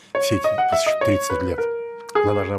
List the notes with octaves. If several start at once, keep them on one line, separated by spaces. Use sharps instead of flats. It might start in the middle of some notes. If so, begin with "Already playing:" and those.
C#5
D#5
F#5
E5
D#5
C#5
B4
A#4
G#4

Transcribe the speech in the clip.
все эти 30 лет, она должна